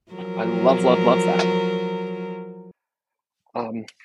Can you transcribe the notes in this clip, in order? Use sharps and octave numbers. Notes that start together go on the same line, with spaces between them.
F3 F#3 A#4